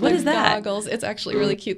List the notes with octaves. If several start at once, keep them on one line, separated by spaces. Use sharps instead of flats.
F3 G#3 C#4 E4
D#3 G#3 C4 G#4